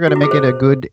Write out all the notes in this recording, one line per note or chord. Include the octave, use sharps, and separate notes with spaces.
F#4
E4
G#4
C5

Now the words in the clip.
going to make it a good